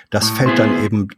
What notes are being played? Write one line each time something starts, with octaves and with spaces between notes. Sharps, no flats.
A2
B3 E4 G#4 C5